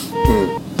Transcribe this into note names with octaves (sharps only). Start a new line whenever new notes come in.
A#4